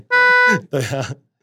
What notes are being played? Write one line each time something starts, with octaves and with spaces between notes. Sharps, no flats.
B4